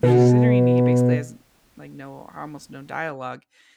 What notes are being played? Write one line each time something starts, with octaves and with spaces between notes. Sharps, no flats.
B2